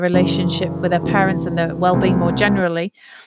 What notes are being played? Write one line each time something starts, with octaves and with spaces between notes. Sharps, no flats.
F#2 C#3 E3
D2 C3 E3
C2 B2 G#3 C4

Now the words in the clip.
relationship with their parents and their well-being more generally.